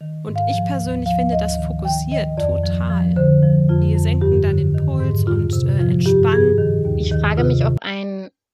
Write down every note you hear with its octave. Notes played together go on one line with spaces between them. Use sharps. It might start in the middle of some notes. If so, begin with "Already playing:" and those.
D#3
G#2
F5
F3
D2
F3 F5
D2 D#5
D#3
D#3 G5
D#3 D#5
F2 D5
F3
F3
D3 C5
F3
F2 F4
F2
G2 G4
D3
D#3
G#2
F2 F4
C3
F3 F4
G2 G4
G2 G#4
D#3
D#2
D#3
C3 F4